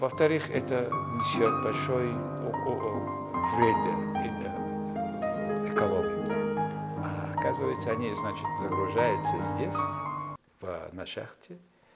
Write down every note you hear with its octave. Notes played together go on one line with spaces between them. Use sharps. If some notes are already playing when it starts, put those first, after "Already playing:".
G1 C6
G2 G3 C4 F4
G1 C#6
C#6
G2 G3 C4 F4
D#6
G1
G2 G3 C4 F4
G1 A#5
C6
G2 G3 C4 F4
C6
F2 C6
A#5
G#5
A#5
D#3 G#3 A#5
F2 G5
D#3 G#3
F2 F5
D#5
D#3 G#3
G#4
F2 G#4
G#4
D#3 G#3
A#4
G#1 G#5
G2 D#3
G#1 A#5
C6
G2 D#3
C#6
G#1 C6
A#5
G2 D#3
C6
G#1 A#5
G#5
G2 D#3
D#6
G1 C#6
C6